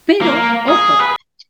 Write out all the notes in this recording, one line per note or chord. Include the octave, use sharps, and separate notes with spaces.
A#3
G#4
B4